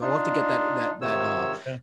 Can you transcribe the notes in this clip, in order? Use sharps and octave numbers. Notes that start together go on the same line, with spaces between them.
D4 D#4 F4
G#2 C3 D#3 F3 C#5 E6